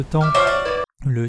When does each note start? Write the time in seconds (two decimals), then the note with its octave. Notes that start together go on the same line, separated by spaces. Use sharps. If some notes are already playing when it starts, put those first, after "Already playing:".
0.21 E5 D6 F6
0.35 F3 F#4 C5 C#5 E5 D6 F6
0.47 D5
0.65 A#3 B3 E4 B4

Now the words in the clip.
temps, le